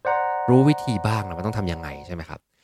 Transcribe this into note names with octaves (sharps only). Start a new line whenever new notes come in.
C5 D5 F#5 A#5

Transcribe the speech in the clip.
รู้วิธีบ้างนะว่าต้องทำยังไงใช่ไหมครับ